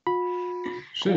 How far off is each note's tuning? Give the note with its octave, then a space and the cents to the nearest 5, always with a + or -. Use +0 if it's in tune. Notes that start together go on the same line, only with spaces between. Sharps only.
F4 +45 B5 -5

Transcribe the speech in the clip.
Schön.